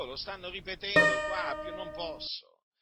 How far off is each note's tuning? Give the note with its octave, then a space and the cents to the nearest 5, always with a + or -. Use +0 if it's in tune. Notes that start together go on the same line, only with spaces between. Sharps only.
D#4 +0 D#5 -40